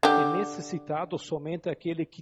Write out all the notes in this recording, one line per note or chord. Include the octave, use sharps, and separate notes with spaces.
D3 G4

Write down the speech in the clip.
de necessitado somente aquele que